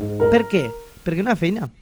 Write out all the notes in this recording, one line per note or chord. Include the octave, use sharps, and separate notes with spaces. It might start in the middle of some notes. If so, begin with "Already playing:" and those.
Already playing: G#2
A#4